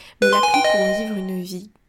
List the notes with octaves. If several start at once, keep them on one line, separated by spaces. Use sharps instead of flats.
B4
C6
G#5
G5
D#5